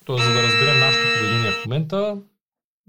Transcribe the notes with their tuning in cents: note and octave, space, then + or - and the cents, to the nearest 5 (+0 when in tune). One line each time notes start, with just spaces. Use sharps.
A#3 +0 E6 +0